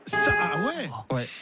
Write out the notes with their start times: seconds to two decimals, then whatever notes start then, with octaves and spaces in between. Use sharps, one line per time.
0.13 G#4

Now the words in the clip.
Ça, ah ouais Ouais.